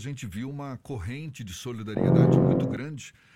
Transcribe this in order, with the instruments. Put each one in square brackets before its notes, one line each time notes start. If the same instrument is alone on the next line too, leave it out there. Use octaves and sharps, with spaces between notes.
[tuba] F#1 [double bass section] G#2 C3 E3